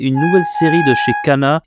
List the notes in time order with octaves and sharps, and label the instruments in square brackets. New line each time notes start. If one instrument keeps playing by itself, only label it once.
[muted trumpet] G#5
G#5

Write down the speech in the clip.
Une nouvelle série de chez Kana.